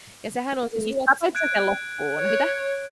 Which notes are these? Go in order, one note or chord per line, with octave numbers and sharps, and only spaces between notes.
F#6 G#6 D7
C#5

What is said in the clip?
Ja sehän on siis... Niin, ruotsi... Katoitko sen loppuun? Mitä?